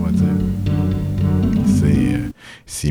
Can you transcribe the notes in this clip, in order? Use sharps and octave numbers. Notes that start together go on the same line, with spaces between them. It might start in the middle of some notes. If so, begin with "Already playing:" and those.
Already playing: F#3 A3
F#2 D3
G1
F#2 D3
G1
F#2 D3
G1 A3 C4
G3 B3
F#2 D3 G3 B3
A3 C4
G1 B3 D4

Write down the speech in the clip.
va dire. Il s'est,